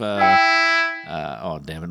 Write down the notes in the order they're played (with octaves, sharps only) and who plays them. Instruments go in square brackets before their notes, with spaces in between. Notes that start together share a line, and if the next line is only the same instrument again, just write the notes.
[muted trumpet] E4 [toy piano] G5 E6